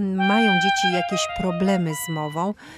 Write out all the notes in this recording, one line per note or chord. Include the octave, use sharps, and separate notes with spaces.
G5
F5
D#5
F5
D#5
F5
B5